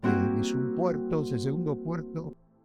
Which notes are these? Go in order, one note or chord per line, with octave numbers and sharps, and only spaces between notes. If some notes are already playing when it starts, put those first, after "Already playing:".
G3 A#3 C4 E4 F#4 G4